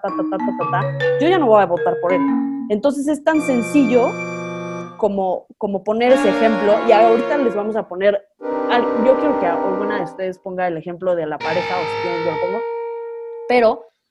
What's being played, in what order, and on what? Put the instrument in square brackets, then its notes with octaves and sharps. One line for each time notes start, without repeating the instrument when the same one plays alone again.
[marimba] D#4
B3
C#3
C#5
B4
A#4
C#4
A#3
[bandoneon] B2 F3 D6 [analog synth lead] D7
[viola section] A#3 D4 C#5 F5 G#5 A#5
E3 A#3 F4 C#5
[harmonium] C4 D4 D#4 G4 A#4 B4
[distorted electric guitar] A#4 A5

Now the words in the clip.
ta, ta, ta, ta, ta. Yo ya no voy a votar por él. Entonces es tan sencillo como, como poner ese ejemplo y ahorita les vamos a poner, yo quiero que alguna de ustedes ponga el ejemplo de la pareja o si quieren yo lo pongo, pero